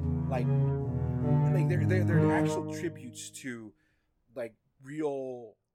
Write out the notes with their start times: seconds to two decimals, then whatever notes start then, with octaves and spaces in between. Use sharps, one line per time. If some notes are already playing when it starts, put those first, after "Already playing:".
Already playing: E2 C#3
0.36 C#3
0.80 E2 B2
1.24 D3
1.68 G#2
2.12 D#3